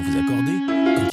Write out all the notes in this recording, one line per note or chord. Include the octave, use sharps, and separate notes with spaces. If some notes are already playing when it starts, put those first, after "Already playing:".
Already playing: C#4
C#4 E4
F4